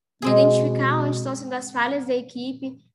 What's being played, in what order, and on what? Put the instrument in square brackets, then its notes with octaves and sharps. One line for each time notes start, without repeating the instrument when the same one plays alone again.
[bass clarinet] B2 [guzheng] G#3 C4 G#4